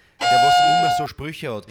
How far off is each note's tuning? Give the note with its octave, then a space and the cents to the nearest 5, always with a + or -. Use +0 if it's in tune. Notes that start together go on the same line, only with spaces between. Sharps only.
F5 +40 G#5 -35